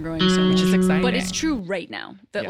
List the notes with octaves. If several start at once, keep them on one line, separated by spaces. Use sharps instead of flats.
F#3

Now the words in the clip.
growing so much, which is exciting. But it's true right now that Yeah.